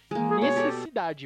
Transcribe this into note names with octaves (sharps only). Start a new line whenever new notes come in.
G#3 A#3
G#4
B2 C#5
G4 A4 D5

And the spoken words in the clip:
necessidade.